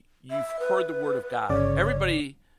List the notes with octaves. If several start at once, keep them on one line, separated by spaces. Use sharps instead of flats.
E5
B4
G1 C#3 C#5 D5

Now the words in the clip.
you've heard the word of God. Everybody